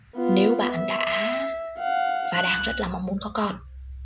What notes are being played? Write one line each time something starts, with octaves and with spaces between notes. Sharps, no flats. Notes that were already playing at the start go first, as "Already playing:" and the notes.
B3 F4
E5
F5 F#5
F#6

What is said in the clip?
Nếu bạn đã và đang rất là mong muốn có con